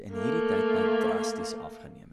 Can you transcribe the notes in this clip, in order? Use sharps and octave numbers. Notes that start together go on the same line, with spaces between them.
A3 A#3